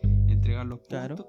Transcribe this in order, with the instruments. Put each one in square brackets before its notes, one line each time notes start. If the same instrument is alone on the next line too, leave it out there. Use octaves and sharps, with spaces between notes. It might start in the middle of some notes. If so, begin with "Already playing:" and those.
[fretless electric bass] G1